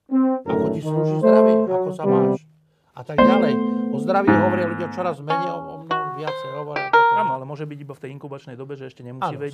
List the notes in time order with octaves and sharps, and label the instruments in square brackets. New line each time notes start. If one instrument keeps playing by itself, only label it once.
[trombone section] C4
G#1 F#2 A2 D3 A3 A#4
D#3
A3 C5
F#3
C3 G3 B3
[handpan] A3 B3 [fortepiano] C5
[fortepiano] G#2
[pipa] C#4
F#4
C5
G4
A#4